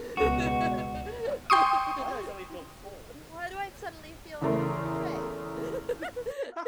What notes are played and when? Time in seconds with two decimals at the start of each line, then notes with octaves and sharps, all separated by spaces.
0.17 C#2 B2 F#4
1.50 G5 C6 C#6 D#6
4.41 E2 C#3 E3 A3 A#4 C6